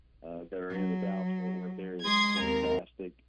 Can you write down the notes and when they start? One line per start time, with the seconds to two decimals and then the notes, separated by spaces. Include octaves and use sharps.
0.70 F#3
2.03 G#3 C6 D#6 G#6
2.40 D#2 C4 A#4